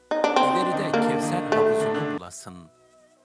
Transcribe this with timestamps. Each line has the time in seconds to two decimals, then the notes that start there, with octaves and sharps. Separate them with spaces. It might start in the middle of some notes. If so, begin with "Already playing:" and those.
0.11 D#4
0.24 D4
0.36 C4
0.49 D#4
0.61 D4
0.72 D#3 D#4
0.93 D3 A#3 D4
1.22 D#3 D#4
1.52 A3
1.80 D3 D4
1.94 D3 D4